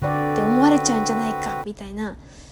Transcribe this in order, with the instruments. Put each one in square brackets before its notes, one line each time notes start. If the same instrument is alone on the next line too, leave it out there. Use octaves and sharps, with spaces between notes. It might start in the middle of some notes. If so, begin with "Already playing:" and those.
[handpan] D3 D5 [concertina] C4 F#4 B4